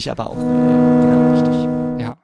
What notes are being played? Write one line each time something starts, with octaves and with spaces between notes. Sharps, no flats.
D#3 B3